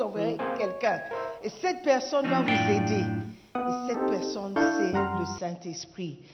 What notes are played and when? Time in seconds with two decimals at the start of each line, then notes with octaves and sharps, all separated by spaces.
0.16 E3
0.39 A#3 C4 G#4 C5 G#5
0.61 C#5
0.84 G#6
1.11 A#4 C5 E5
2.24 F3 C4 C#4 D#4
2.45 F#2 A2 D4 F4 G4 G5
3.55 B3 F#5 D#6
3.94 C4 D#4 G4 A4
4.56 D4 E4 A4 F5 C#6 G6
4.93 F#2 G3 F#5 A#5 C6 F6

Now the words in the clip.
enverrai quelqu'un. Et cette personne va vous aider. Et cette personne, c'est le Saint-Esprit.